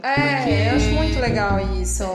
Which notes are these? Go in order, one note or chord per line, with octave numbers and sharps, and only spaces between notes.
C#3 C#4
G2 D4
A#1 G2 D4
F1 A#2 E3
D1 F#2 G3
A#1